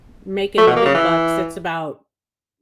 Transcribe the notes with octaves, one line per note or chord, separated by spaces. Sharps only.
A3
B2
A#3
C#3
E3